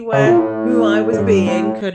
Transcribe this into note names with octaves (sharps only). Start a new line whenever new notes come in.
C#3
A#2
A2
A2
G2
A2